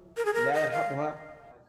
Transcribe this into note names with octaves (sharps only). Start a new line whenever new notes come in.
A#4
G#4
A#4
D#5
F5